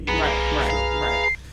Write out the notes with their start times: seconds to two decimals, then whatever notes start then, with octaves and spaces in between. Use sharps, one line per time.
0.09 B3 G#4 B4 A#5
0.24 G3 A#3
0.70 F5